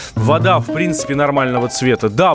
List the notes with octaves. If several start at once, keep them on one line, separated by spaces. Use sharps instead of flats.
A2
A#2
D#4
C#5
E5
G5